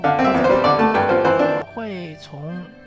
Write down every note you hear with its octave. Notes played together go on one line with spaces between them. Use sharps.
D3 F5
C4
E5
E2
C5
G3
D3 D5
A3 A5
G2 G5
F3 C5
E3 C5
D4